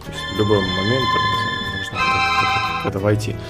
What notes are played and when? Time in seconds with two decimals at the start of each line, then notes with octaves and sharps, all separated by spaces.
0.15 C6 A6
1.94 G5 C6 D#6 E6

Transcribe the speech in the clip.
То есть в любой момент там, можно как- как-то в это войти.